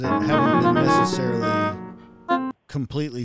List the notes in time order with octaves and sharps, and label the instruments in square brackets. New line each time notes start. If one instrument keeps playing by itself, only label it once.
[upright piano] F#2
[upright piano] G#2 [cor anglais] C#4
[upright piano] G#2
[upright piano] A#2 [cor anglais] D#4
[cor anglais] C#4
[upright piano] A#2 [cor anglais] D#4
[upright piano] F3 [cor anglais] C#4
[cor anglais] F4
[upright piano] D#3 [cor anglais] D#4
[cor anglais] C#4
[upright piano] F#3
F#3
A#3
[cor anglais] D#4
[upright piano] C4 [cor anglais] F4